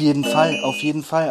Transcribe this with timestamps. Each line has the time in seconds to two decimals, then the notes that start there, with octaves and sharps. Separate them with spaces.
0.23 G#3 C4 F4 A#4 D5 E7 F#7
0.52 D#7 F7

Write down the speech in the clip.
jeden Fall, auf jeden Fall.